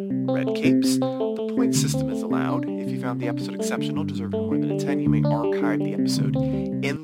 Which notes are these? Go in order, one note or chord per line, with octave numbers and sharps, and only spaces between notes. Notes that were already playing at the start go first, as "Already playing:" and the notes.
Already playing: G3
C3
C4
A3
C3
C3
C4
A3
A3
C3
D2
C4
A3
C3
D4
G3
C3
C3
D4
G3
A3
D3
G2
G2
A3
D3
G3
D3
D2
D4
G3
D3
G3
C3
D2
C4
G3
C3